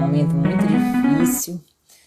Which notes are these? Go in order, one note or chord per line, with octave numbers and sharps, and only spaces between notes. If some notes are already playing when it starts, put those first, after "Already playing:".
Already playing: E3
F#3
G#3
B3
B3
C#4
B3